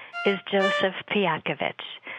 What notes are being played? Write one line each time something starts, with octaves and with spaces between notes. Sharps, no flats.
F5
D5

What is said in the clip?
is Joseph Piakovich